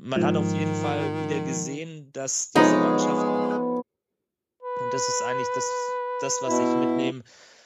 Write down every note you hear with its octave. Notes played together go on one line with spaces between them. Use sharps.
G#2 D#3 F3
F2 E3 G#3 B3 D#4 C#5
B4
B2 E4